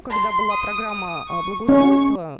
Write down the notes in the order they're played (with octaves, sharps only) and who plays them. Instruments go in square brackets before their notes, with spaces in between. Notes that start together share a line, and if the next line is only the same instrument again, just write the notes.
[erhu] C6
D#6
D#6
C#6
[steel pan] C#4 [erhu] C#6